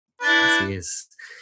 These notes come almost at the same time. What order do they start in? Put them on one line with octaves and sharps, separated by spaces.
B4 D4 E4